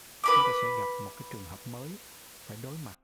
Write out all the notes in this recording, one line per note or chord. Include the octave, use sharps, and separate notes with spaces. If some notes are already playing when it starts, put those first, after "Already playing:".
B4 B5 D6